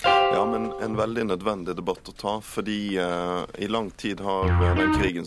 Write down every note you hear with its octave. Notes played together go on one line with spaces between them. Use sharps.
G4 C5 F5
F2
F2
D#4
C#2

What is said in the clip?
Ja, men en veldig nødvendig debatt å ta. Fordi eh, i lang tid har eh, den krigen